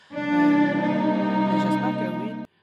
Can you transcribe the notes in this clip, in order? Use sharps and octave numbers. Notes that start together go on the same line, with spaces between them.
C3 G3 A#3 D4
D#4